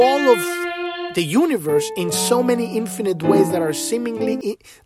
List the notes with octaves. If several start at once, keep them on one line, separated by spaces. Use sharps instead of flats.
F4
A4
F#3 D#5
E3 F3 A#3 D#4 G#4
D4 E4
A3 C4